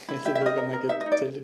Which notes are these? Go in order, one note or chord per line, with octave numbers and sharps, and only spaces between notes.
E4
G4 E5
E5
C#4 D#5
A#4
A#4
D#4 E5
D#5
D#4
D5